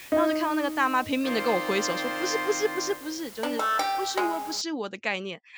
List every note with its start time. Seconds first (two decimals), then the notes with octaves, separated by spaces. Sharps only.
0.12 D#4
1.25 D#3 C4 F4 C5 D5 C6
3.43 D4
3.59 A3
3.79 G4
4.17 G#3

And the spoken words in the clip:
然后我就看到那个大妈拼命的跟我挥手说，不是不是不是不是，就是。不是我，不是我的概念。